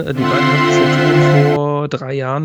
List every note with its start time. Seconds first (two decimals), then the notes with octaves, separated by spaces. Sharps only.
0.11 D3 C4 F4 E5 F#5 C6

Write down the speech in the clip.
Äh, Die beiden hatten es zu tun vor drei Jahren.